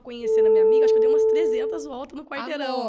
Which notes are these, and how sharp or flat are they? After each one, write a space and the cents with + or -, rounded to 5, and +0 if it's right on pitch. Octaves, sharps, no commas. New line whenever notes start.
A4 +0